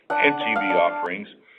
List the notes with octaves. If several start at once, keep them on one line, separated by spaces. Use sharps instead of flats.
D4 F#5
D4
F5
D4